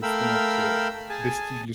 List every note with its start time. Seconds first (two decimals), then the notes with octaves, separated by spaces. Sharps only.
0.02 A3 A#4 F5 G5 B5 E6
1.10 G#4 G#5 A5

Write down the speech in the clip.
установке достигли